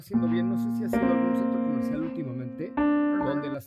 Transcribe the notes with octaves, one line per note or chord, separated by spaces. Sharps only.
A#2
A#3
C4
D4
D4